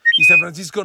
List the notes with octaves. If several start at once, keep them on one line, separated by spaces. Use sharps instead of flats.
A#6
G7
D#7